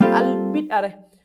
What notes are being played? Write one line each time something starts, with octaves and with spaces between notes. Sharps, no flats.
G3 A#3 C4 F4 G4 A4